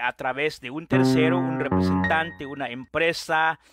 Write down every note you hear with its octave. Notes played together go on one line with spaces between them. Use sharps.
C3
F#2
A#6